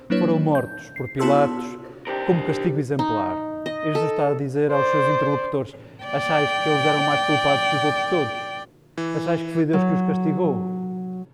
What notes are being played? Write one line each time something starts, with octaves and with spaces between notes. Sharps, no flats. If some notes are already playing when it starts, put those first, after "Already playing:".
F#3 A#3 D4 E4 B4 C#5
G6
C7
B3 E4 F#4 A5 C6 E6
C3 D4 G4 A#4
D#4
D#5
A4
C5 D5
D5 G5
E3
F#3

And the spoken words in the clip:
foram mortos por Pilatos como castigo exemplar. E Jesus está a dizer aos seus interlocutores: achais que eles eram mais culpados que os outros todos? Achais que foi Deus que os castigou?